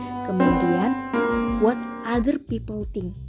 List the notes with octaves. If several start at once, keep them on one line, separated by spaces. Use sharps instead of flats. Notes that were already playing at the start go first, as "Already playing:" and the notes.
Already playing: B3
C4
A#3